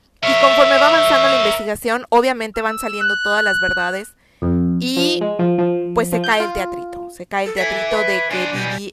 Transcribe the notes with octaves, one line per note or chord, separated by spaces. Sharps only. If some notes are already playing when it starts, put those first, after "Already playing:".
A#4 C#5 E5
E6
F#6
F2
F3
G#3
F3
F3
F3
G6
F4
A4
E5 G#5
B4
D4 F4 G#5
B2 G3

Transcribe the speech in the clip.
Y conforme va avanzando la investigación, obviamente van saliendo todas las verdades y pues se cae el teatrito, se cae el teatrito de que Didi